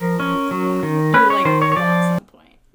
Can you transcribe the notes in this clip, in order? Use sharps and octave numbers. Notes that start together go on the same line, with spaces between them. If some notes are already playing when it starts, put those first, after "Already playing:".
Already playing: F3 A#4
C#4
F#3
D#3
C#4 B4
C#5
D#3 C5
C#5
C#5
F3 D5